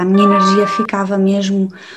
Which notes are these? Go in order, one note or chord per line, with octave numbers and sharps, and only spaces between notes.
D5
G4
E5
D#4
D5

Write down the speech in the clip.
A minha energia ficava mesmo